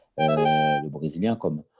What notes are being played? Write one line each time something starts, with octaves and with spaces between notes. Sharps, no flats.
G5
E5
G#4
G5